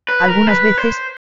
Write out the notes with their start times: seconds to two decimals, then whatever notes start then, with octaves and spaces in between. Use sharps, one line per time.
0.09 B4
0.28 A#4
0.47 B4
0.78 C5